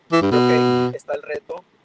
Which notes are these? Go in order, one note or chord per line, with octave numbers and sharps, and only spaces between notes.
E3
G2
B2